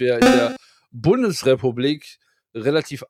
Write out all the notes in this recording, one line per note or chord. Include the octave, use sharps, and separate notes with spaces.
B3 C4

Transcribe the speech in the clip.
wir in der Bundesrepublik relativ